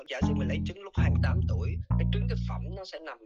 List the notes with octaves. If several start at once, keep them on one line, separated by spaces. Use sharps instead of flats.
F1 E3 G#3 D4
E1 A1 E2 A#2
A#1